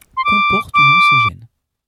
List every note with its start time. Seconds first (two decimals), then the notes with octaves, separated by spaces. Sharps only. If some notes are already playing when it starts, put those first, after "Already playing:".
0.17 C6
0.25 D6
0.74 D6